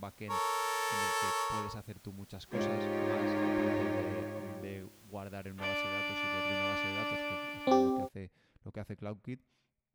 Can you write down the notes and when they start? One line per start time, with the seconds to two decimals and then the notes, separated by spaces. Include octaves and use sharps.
0.30 A4 A#4 C#5
2.53 G#2 D#4 F4 G4 C#5
5.59 D4 D5
7.67 C4 G4